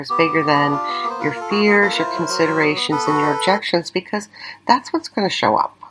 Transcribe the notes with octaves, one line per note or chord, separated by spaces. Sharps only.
B3 G4
B3
B3
D4
F4
B3
A#3
C5
F4 B4
A#4
F4
A4
A#3 F#4 G#4
A#3 G#4 A#4
F4 A4 B4
B4
E4 A#4 C5
F#3
F#3
F#3
B3
B3
B3 A4 B4
F#4
D#4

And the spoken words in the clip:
is bigger than your fears, your considerations, and your objections, because that's what's going to show up.